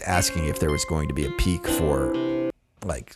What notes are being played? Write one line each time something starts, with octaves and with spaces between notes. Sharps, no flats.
C#4 C5 C#6
C6
F4
E3 C4 D4 E4
C3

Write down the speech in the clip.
asking if there was going to be a peak for like